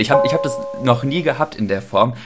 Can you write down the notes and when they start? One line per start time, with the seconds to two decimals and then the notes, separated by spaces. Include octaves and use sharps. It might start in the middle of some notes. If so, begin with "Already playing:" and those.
0.12 C#5 G#5 C6